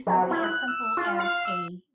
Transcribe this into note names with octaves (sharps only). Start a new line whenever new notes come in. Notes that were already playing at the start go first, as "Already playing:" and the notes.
F#3
E4
F#6
E6
F4
F5
E6